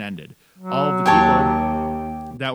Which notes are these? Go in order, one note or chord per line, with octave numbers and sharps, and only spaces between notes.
F#3
D#2 G4 C#5 A5